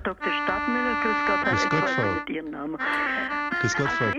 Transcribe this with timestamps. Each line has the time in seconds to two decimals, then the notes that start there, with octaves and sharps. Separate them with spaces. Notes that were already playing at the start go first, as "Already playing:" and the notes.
0.22 D4
1.44 C4
1.54 D4
1.70 D4
1.87 C4
2.03 D4
2.79 C4
2.86 D4
3.07 C4
3.29 D4
3.51 F4
3.74 F4
3.84 E4